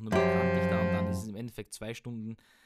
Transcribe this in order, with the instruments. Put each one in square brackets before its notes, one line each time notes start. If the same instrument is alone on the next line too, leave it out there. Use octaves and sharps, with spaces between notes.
[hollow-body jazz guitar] F#2 G4 [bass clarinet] F3